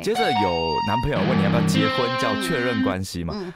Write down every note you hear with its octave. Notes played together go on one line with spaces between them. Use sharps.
F#5
A#5
G2 E3
C4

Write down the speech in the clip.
接着有男朋友问你要不要结婚，叫确认关系嘛。